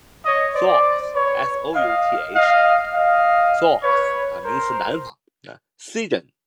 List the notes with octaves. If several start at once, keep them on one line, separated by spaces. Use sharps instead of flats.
C#5 D#5
C5 D5
B4 C#5
D#5 F5
D#5 F5
D#5 F5
B4 C#5
A#4 C5